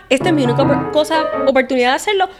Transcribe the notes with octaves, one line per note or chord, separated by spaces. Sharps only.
C#3 G#3 C#4 E4 F4
C#3 F#5 A5
C2 F2 E3 D#4
G#4 A4
C5 D5 D#5
C4 C#4 A4 D#5